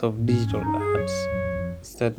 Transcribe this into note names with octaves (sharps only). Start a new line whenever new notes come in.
A#2
A2 C#4
G#2
C#4
F2
G2 D#4
G#4
F#2 C#5
F#2
F2
F2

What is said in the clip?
of digital arts start